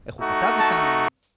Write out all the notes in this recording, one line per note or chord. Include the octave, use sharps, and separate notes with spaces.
A3 D#4 F#4
A5